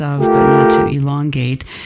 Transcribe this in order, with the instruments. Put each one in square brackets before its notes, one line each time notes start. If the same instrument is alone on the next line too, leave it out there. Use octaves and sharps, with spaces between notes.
[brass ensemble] A3 F4 G4 A#4